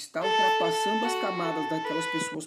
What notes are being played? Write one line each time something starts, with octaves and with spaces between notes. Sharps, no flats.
A4
A4
F#4
A4
B4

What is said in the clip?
está ultrapassando as camadas daquelas pessoas,